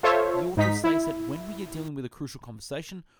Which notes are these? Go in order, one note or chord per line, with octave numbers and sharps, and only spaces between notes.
F4 A4 C5 C#5 E5
G#2 D#4 B6
E4